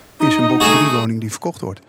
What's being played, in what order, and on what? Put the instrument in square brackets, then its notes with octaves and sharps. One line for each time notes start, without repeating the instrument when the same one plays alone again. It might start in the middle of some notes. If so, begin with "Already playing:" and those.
[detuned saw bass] D#4 [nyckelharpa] D#5
[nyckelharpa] A3 D#6 [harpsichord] F#4 G#4